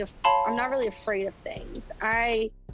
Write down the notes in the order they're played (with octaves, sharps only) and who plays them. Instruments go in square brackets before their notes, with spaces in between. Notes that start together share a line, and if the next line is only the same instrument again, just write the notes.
[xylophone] C#5 F5 A5 B5 C6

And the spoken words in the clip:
af- I'm not really afraid of things. I,